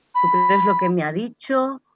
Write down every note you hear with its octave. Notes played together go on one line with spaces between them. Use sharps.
B5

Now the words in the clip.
¿tú crees lo que me ha dicho?